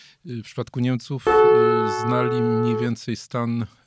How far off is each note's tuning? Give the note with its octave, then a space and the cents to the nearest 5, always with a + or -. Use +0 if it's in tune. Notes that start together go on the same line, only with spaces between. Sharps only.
F#4 +0 A4 -30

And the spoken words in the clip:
y, w przypadku Niemców y, znali mniej więcej stan